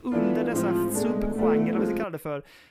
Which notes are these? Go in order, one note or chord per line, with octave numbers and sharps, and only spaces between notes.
E3 A3 B3 D4 F4
A2 F3 G#3 C4
B2 G#3 A3 D4
B2 A3 B3 D4 F4
F3 G#3 C4 F4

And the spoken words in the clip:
under dessa subgenrer, eller vad vi ska kalla det för,